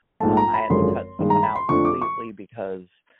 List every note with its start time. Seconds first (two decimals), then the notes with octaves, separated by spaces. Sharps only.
0.20 A#1 G#2 F3 A3 A5
0.37 A#5
0.54 B5
0.70 G#1 F#2 D3 F3 G#3 C6
1.19 G2 D#3 G#3
1.30 A#5
1.43 B5
1.56 C6
1.68 F2 D3 F3 A3 D4 C#6
1.85 D6
2.02 C#6